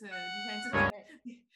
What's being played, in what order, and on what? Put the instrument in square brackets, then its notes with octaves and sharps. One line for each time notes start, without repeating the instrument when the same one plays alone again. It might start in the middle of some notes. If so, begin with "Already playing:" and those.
[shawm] F#5
[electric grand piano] C#2 G2 A#4 [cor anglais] C#4